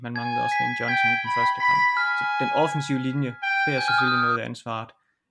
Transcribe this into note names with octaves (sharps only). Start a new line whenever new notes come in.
G#5 G#6
B6
B6
G5 G#6
B5
B5 B6
B6
G#5 F6
G5
G#5 G6
F6
D#6
F6